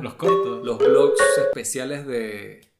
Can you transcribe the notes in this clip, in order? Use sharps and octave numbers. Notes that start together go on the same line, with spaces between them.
G4 D5 C#6
G#4 A4 B4
C5 C#5 C#6 F#6 A#6